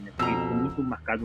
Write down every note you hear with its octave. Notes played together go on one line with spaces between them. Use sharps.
F2 B2 A#5 E6